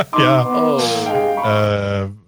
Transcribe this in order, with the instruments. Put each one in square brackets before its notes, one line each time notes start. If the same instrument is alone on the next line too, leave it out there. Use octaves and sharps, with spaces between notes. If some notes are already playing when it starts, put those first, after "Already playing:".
[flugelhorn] D#4 [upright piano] C6 D6
[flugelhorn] B3
A#3
[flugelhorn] G#3 [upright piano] F5 G5
[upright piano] B5 C#6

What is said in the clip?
ja. Oh. Äh,